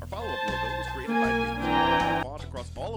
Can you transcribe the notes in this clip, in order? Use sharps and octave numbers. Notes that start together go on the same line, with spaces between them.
C5 A5
A#3 G#5
E3 C4 D4 G5 G#5 A#5